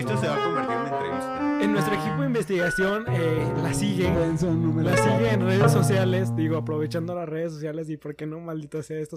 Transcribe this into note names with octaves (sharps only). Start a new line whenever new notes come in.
C3
A3
G#4
C4
A#3
C#3
C4
D4
D#3
F#6
D#5
B2
F6
C#2
D#3
E2
A#2
A4 C#5
D3 A#3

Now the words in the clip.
Esto se va a convertir en una entrevista. en nuestro equipo de investigación eh, la sigue, la sigue cuatro. en redes sociales, digo, aprovechando las redes sociales y por qué no, maldito sea, esto